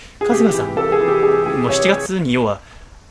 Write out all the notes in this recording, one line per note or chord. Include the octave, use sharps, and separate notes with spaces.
G#4
C3 G4
E3
C3 A4
G#4
E3
G4
C3 G#4
E3 G#4
C3 C#5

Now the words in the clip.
春日さん もう7月に要は